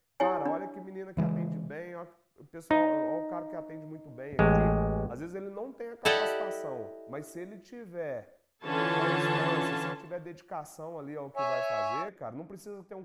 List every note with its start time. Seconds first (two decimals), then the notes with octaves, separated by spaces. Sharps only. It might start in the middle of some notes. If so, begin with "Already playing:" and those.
0.20 E4 G4 C#5 G#5
0.45 D4
1.17 C#3 E3 G#3
2.71 D#4
4.39 A1 G#3
6.05 E4 G4 A4 D5 D#5 F#5
8.64 D3 E3 C#4 F4 A4 A5
11.37 C#5 E5 G#5